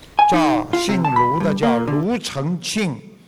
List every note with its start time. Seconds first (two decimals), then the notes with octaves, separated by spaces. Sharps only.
0.19 G#5
0.34 D#4
0.73 F4
0.89 C3
1.05 A5
1.16 B5
1.40 G2
1.63 A#3
1.88 D3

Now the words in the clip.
叫姓卢的叫卢承庆，